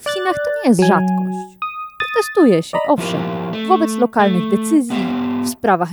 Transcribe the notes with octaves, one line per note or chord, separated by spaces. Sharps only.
D5 F#6 A6
F#3 G#5
D#6
D#6 A6
D5 D#5 A#5 B5
F3 E4 G4 A#4
A3
A3
B3 G4 B4 E5 F5